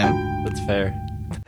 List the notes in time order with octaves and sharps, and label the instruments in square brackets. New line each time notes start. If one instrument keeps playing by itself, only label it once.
[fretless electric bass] F#1 D2 G#2 [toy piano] D4 F4 F#4 [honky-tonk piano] G5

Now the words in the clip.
Alright, That's fair.